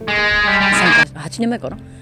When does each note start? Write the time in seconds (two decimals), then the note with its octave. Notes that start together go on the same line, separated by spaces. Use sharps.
0.08 G#3
0.47 G3
0.60 G3
0.73 G#3
0.86 A#3